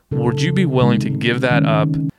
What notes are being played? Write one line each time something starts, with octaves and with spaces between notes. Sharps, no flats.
C#3 F#3 A3 D#4 A4
C3 D#3 G#3 D#4
D#3 G#3 C#4